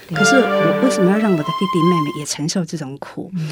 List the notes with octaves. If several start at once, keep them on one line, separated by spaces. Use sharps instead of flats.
D3 G3 D4 F5
D5
D5
E5
C6
C6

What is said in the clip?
可是我为什么要让我的弟弟妹妹也承受这种苦？